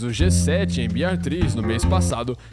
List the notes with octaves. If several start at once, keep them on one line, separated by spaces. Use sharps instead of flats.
F2
G2
F2
F2